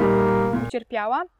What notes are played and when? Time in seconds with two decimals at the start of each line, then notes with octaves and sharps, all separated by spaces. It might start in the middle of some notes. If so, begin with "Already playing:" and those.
Already playing: A#2 G3 A#3 D#4
0.53 A#2